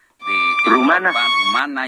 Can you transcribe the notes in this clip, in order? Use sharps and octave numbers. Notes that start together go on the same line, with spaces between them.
D6
C#6